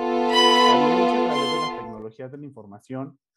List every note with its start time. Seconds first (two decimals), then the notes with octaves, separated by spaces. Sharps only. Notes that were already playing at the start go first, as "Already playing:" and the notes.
Already playing: B3 F4 A4
0.33 B5
1.31 C6